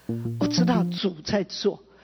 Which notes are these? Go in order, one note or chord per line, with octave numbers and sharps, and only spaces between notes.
A#2
A#2
D4
F3
F3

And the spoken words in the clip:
我知道主在做，